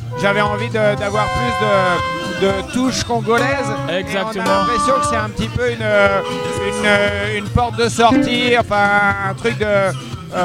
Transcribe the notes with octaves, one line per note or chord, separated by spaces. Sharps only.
B4
C4
C5 F#5 C6
C4
C#4
D4
G#4 B4
C4 D4